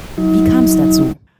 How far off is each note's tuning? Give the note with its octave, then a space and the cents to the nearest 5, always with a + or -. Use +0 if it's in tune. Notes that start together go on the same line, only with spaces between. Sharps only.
F#3 +0 D#4 +40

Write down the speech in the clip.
Wie kam es dazu?